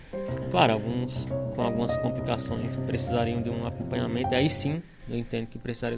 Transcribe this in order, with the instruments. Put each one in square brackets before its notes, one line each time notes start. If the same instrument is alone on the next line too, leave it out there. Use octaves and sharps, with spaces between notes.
[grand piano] G3 C5
C2
C2
C2
C3
C2
C3
C2
C2 C#5
C2
G3 D#5
C2
C2 D#5
C3
C2
C2
G1
C3
C3
G1
G1 F5
G1
G1
C3
G1
F2
C3
C3
G1 G5
G1